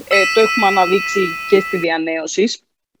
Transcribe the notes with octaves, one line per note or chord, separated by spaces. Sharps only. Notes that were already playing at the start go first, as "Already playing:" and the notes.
E6 B6 D#7 E7